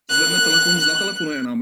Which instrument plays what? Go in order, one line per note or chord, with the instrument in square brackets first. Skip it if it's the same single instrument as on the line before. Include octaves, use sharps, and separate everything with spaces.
[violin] F#6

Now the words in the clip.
zvedne telefon, zatelefonuje nám.